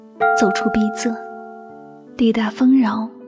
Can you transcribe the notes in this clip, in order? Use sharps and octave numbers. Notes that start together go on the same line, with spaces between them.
A4 F5 G5 F6